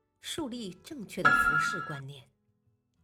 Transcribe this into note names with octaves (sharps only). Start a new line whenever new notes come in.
E6 F6 G#6